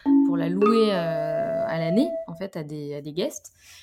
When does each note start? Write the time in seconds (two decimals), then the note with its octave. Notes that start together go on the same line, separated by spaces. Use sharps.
0.06 C#4 E4
0.62 G#4 D#6
0.94 E5